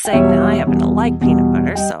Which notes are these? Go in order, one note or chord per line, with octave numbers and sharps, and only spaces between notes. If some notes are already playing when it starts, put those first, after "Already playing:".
G5
E2 B2 G3 C#5 E5
E2 B2 G3
E2 B2 G3
G3 D#5 G5